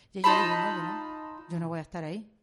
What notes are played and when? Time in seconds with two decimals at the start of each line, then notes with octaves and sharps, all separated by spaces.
0.24 D#4 F4 A5 B5